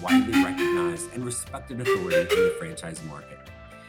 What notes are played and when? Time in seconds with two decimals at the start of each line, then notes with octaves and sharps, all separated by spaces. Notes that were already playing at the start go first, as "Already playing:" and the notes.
0.09 C4
0.33 C#4
0.58 F4
1.85 G4
2.11 C5
2.30 G#4
2.36 A#4